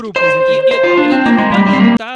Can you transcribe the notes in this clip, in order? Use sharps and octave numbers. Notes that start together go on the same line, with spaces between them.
C5
C5
F4
D4
C4
A#3
G#3
G3
G3
C4
A#3